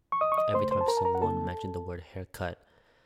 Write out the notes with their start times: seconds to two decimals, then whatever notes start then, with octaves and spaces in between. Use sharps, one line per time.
0.12 C#6
0.21 D#5 D#6
0.32 C#6
0.37 D#5 D#6
0.54 D#2 C#3 A3 C5 C6
0.71 C5 C6
0.81 A5
0.88 A#4 A#5
0.97 A5
1.05 A#4 A#5
1.15 F#5
1.21 C#3 F#3 A#3 D#4 A4 A5